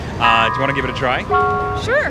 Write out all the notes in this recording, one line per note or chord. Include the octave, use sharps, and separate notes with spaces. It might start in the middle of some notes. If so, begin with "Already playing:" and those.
B5 C6 D6 D#6 G#6 A#6
G#4 F#5 C#6 F6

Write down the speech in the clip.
Uh, do you want to give it a try? Sure.